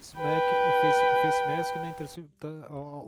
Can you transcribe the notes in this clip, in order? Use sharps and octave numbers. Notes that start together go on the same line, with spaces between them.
B4 G5